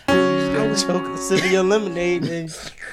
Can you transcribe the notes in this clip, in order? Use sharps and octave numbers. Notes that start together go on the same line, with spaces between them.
F#3 C#4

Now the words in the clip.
I gotta choke a sip of your lemonade and